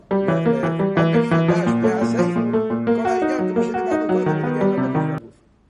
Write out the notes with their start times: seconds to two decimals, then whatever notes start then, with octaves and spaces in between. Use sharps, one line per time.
0.11 G3
0.28 E3
0.46 A#3
0.63 E3
0.79 G3
0.97 E3
1.14 A#3
1.31 E3
1.48 F3
1.66 A#2
1.84 A3
2.01 A#2
2.19 F3
2.36 A#2
2.53 A3
2.70 A#2
2.87 A#3
3.05 F#4
3.22 D#4
3.39 F#3
3.56 A#3
3.74 F#4
3.91 D#4
4.09 F#3
4.26 D#3
4.43 B3
4.61 G3
4.77 C3
4.95 D#3